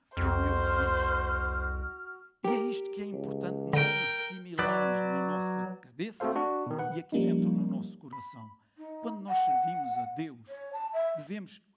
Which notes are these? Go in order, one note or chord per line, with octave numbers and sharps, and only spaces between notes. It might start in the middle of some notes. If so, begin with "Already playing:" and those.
C2 F2 F#4 C5 F6
G4 A#4
C#2
D3 A#4 G5 D7
F#3 B4 D5
A3 C4 F#4 A4 C5 F5
D4 F#4
B2 D#3
B4 F#5
F3 G3 A#3 C#4 D#4
B5
D#4
F#5
C#5
A5
E5